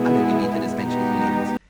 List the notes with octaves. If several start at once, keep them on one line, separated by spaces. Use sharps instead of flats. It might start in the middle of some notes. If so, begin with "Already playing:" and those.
Already playing: B2 G#3 B3 E4
B2 G#3 B3 D#4 G4